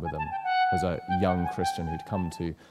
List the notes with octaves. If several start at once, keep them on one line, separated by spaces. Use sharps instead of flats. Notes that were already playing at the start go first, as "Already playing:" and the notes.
G#5
A5
G5
F#5
G5
F#5
G#5
G5
G#5
A5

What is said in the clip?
with them as a young Christian who'd come to